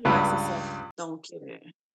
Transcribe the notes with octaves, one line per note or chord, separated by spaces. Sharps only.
C#2 G2 B4